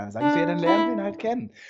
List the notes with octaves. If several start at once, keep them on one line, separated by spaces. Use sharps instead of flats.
D4
E4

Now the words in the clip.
Dann sage ich so, ja, dann lernen sie ihn halt kennen.